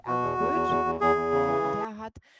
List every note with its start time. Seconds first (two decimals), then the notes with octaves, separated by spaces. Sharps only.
0.07 B2 F#4
0.22 E2
0.38 E2
0.53 E2
0.69 E2
0.85 E2
1.01 E2 G#4
1.16 E2
1.32 C#3
1.47 E3
1.63 C#3